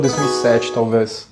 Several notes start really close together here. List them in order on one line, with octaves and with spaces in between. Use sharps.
B4 B3 D#4 G#4 F#4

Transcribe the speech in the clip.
2007, talvez.